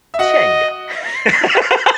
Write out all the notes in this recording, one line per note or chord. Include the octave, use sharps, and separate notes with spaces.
E5
F#4 D#5 F#5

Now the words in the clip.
欠一点儿，